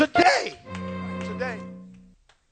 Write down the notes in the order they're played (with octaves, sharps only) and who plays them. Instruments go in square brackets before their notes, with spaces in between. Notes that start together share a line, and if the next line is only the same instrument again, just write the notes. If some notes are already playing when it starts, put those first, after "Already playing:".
[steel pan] F5
[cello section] F#2 B2 C5